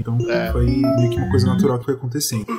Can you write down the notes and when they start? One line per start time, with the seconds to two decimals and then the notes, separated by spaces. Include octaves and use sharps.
0.20 F4
0.34 F3
0.49 C2
0.68 C#4
0.84 E5
0.98 F4
1.17 F#2
1.31 G2
1.46 F#3
1.59 G#3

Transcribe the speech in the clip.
Então É. foi meio que uma coisa natural que foi acontecendo.